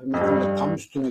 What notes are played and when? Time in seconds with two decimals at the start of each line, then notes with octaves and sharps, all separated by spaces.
0.14 F2
0.21 G2